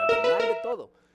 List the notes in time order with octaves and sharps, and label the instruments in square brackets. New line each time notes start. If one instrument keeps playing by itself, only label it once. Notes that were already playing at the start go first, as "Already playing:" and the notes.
Already playing: [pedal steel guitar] E5
[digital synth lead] A#4
B4
A#4